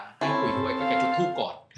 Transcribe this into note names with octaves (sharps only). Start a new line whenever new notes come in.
C4 C#4 E4 A4
F5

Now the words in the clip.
ให้คุยด้วยก็จะจุดธูปก่อน